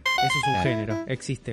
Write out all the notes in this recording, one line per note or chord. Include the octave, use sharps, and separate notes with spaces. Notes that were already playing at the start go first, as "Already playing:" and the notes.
C6
F#5
C6
G#5
E4
E4